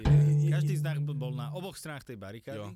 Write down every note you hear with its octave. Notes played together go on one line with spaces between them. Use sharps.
D3 E3